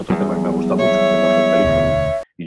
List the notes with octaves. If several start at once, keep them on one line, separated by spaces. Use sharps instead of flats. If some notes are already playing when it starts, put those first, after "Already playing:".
E2 F#3 G3 B3
C#5 E5
E1 D2